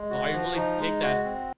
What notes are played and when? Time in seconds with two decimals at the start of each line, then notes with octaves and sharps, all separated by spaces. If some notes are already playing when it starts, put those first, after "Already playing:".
Already playing: G#3
0.10 F#4
0.33 F3
0.56 D#4
0.79 G#3
1.01 F#4
1.24 C4